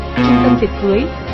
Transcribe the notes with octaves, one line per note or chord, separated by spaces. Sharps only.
B2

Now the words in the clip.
trung tâm tiệc cưới,